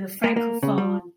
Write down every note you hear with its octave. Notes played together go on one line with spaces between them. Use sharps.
A#3
A#3
C#3
G3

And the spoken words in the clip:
the francophone